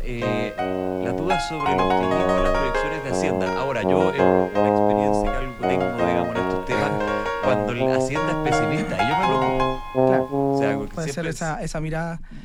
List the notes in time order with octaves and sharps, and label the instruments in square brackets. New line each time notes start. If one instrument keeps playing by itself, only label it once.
[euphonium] G#2 [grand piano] C5 D#5
[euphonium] F#2 [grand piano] D#5 F#5
[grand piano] F5 G#5
C6
[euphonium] F#2 [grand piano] F#5 A#5
[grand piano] G#5 C6
F#5 A#5
C#5
D#5
C#5
D#5
C#5
D#5
A#4 C#5
G#4 C5
[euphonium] F#2
[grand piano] A#4
[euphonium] F#2
[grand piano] A#4
[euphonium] F#2 [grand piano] G#4 C5
[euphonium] G#2 [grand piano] C5 D#5
[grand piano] C#5 F5
[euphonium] F#2 [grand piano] D#5 F#5
[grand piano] C#5 F5
[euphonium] F2 [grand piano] C5 D#5
[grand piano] D#5
[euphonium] F#2 [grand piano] A#4 C#5
[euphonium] G#2 [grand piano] A#4 C#5
[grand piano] C5
A#4 C#5
A#4 C#5
[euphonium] G#2 [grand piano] C5 D#5
[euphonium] C3
[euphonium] D#3 [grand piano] A#4 C#5
[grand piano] F#5
C#5 F5
F5 G#5
F#5 A#5
[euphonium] C3 [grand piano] G#5 C6
[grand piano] C6
F#5 A#5
G#5 C6
[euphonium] C3
C#3